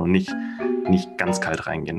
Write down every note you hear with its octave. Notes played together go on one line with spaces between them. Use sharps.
A#3 C#4
B3 F#4 G4 E5
E5 F5 G#5
F#3 A#4 D5 G5 A#5 B5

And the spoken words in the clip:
und nicht, nicht ganz kalt reingehen.